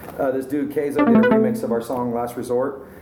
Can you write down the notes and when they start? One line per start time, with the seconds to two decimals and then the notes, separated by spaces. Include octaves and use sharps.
0.99 D4
1.07 A#3
1.15 A3
1.23 B4
1.31 A3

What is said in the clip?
Uh, this dude Kayzo did a remix of our song Last Resort,